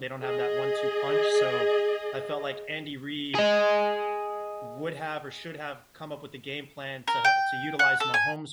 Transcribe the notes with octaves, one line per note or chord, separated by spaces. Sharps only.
G#4 D#5
G#4 D#5
A#4
G5
F#5
A4
G#5